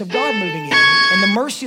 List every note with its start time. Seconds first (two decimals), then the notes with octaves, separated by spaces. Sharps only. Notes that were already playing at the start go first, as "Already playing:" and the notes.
0.11 A4
0.71 C#6 G#6